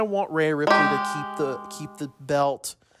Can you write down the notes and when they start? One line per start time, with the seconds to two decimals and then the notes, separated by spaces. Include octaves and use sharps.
0.67 G#3 G4